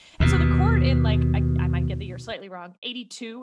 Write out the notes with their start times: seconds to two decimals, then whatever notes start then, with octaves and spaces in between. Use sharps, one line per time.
0.20 D#2 B2